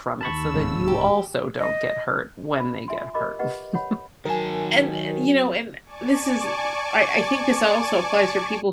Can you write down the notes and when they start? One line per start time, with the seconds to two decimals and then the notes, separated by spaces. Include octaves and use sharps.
0.21 D#2 A5 B5 C#6 E6
0.54 D1 G#2 C#3
0.88 G4
1.58 D#5
2.60 B5
2.88 F4 F#4 E5 G#5 C6
3.14 G4 A#4 D#5 B5 D6
3.39 G4 B4 D#5 F#5
3.74 C#5 F#5 B5
4.25 D#3 F#3 A#4 G#5 A5
5.84 D5 G#5 A5 C#6 D6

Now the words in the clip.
from it so that you also don't get hurt when they get hurt. and you know, and this is I, I think this also applies for people